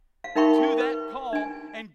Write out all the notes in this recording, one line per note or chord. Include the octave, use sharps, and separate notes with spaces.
F5
D#4 A#4 E5 G5 B5 C#6
B4
D4 G#5